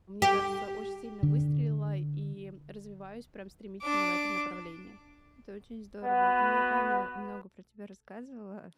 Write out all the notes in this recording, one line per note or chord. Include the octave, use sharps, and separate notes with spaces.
G4
D3
D4 D6
B3 F#4 B4